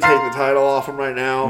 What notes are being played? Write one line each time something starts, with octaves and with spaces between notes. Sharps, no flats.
F5 A#5 C6 F6 A6 C7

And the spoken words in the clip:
take the title off him right now.